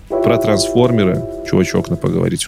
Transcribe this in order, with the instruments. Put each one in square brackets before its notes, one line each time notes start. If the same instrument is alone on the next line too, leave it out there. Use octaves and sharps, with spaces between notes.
[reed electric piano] E4 F4 G4 B4 C#5 E5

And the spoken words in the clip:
про трансформеры, чувачок на поговорить.